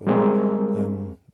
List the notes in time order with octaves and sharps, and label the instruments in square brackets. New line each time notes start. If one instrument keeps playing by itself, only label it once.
[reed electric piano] G3 G#3 C4 G#4 A#4